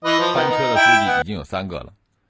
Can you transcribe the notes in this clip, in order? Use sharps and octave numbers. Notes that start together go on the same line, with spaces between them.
E3 B4 D#5
F3
D#3 B3
D#4
E4 E5 G5
B3 F#5